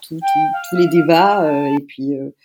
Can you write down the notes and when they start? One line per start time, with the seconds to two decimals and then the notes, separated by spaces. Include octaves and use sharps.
0.22 G5
0.52 F5
0.75 E5
0.83 F5
1.12 F5
1.43 A5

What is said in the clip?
tous les débats et puis